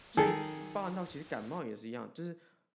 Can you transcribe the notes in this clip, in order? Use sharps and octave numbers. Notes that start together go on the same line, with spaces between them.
D#3 G#4 A4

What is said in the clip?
所以包含到其实感冒也是一样，就是